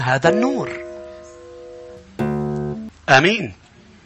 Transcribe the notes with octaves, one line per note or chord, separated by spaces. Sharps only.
F4 B4 D#5
D2